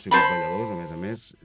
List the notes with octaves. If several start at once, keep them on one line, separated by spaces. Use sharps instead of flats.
C5 A5 B5